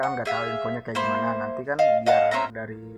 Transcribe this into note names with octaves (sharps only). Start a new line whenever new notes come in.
F#5
G#4 E5 F5
A#3 E4 C5
D#5 F5 A5
D#5 F5 F#5 A5
C4 C#4 E5 A#5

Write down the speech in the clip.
kan nggak tahu infonya kayak gimana. Nanti kan biar dari